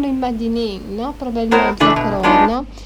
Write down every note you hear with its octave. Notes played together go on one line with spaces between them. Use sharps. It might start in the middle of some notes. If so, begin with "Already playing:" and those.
A2 B3 A#4 C5 C#5
C#3 E3 A3 D4
B2
G#3 B3 D4 D#4 F4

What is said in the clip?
lo immagini, no? Probabilmente a corona.